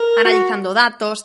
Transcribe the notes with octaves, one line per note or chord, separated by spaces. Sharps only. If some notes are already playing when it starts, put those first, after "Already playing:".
Already playing: A#4
F#4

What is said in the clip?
analizando datos,